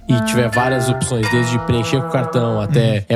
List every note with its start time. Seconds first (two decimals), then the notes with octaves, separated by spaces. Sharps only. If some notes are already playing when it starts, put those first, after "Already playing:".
0.05 A3
0.52 C3 D4 F4 E5
1.23 E3 A#3 B4 A#5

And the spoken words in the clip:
e tiver várias opções, desde preencher com o cartão até Uhum.